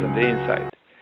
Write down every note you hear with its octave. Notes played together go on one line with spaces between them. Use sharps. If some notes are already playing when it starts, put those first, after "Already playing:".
Already playing: C#2 C#3 F#3 G#4
F#4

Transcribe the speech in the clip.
on the inside.